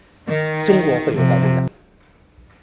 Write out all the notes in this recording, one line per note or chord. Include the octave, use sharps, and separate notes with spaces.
D#3
C3 F3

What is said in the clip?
中国会有高增长？